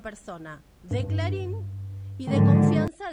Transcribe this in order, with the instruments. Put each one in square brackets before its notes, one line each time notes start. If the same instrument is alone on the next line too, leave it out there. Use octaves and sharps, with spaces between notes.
[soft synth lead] G2
[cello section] G#2 D3 F3 [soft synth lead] D#3